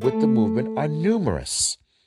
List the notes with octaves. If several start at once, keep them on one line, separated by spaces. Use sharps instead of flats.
A3 A4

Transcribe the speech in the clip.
with the movement are numerous